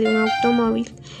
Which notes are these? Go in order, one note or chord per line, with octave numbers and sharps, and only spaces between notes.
F5
G5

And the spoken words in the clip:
de un automóvil